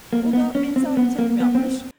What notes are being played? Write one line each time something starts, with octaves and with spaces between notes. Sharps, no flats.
A#3
B3
C#4
C4
B3
A#3
B3
C4